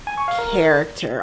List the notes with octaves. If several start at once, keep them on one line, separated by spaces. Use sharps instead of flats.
G#5
C#6
F5
A#4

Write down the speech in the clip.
character.